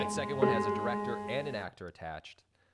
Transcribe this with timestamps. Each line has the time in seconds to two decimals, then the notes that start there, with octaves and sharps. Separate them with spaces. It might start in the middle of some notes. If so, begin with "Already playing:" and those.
Already playing: G#3
0.42 G#3